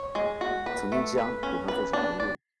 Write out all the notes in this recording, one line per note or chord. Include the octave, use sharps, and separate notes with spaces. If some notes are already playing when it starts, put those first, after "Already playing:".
Already playing: C#5
G#3
F#4
B4
A3
B4
C#4
B4
D4
D5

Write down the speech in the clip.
曾经将《股票作手回忆录》